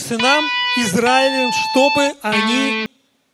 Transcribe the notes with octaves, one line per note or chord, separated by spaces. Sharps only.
B4
A5
A3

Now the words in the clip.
сынам Израилевым, чтобы они